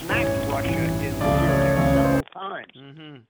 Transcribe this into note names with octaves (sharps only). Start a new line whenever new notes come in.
A1 G2 E3 C#5
A1 G2 E3
C#2 C#3 F3 A3 D5
C#5
C#2 C#3 F3 A3 C#5
C5